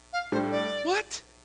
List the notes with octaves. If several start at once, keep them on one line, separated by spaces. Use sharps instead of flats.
F5
A2 G3 D4 C5
D5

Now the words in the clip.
What?